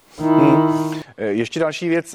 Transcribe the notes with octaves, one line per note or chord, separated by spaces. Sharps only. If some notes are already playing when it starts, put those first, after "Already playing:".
D#3 E4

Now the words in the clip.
Hmm. E, ještě další věc.